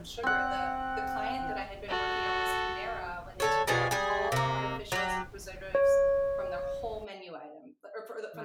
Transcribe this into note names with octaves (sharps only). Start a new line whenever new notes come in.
C4 F#5
F#4 A4
D3 A4 C#5
B2 F3 G3 G#4
G3 G#4
C3 A#3
F#3 G4
C#5